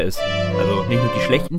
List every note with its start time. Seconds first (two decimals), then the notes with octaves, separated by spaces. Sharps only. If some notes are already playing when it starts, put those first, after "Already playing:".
0.17 G2 D3 F3 D5 E5
0.54 B4 C#5
0.90 F2 C#3 F3 C5 D5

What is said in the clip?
ist. Also nicht nur die schlechten